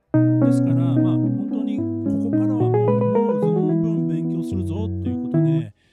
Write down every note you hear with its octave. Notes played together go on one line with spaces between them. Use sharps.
B2 D#4
B3 C#4
B2
B3 D#4
G#3 C#4
B3 C#4
G#2 E4
G#3 C#4
A#2 D#4
A#2 F#4
G#4
G#3 B4
B4
G#3 A#4
B4
E3 G#4
F#4
D#4
E3 E4
B3
B3
F#2
F#2
B3
D#3 E4